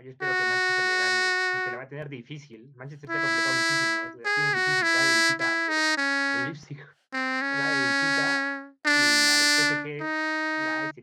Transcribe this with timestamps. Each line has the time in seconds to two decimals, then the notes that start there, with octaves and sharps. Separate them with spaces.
0.22 F#4
3.10 E4
4.25 G#4
4.54 F#4
4.83 E4
5.40 E4
5.69 D#4
5.97 C#4
7.13 C4
7.42 C#4
8.86 D4
10.01 D#4